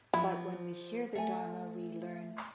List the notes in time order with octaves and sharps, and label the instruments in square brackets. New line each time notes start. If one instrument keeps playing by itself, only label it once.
[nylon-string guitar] F3 [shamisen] E4
[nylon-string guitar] A3 G#5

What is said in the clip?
but when we hear the Dharma, we learn